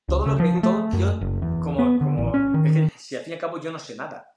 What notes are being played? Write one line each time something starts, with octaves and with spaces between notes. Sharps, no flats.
C#2
C#3
F3
A3
F#2
F#1
E2
B3
D3
A1
C#4
D#3